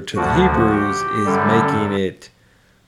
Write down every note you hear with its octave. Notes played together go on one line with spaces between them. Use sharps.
D2 D3 F3 F#4
G4
F#2 D3 G3 A4